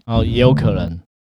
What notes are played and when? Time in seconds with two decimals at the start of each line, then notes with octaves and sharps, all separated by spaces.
0.15 B1 F#2 G3 C#4
0.27 G1 A#2
0.46 D3 A3
0.60 F#1 D#3 E3
0.72 A1 A2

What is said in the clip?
哦，也有可能，